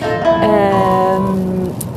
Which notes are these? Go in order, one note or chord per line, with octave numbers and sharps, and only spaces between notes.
D#4 F4 A4
E4 F#4
B4 C#5 C6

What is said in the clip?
Um,